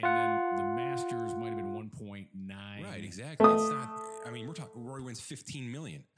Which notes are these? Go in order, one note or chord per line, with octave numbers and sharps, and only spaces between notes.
F4 F#5
A3 D#6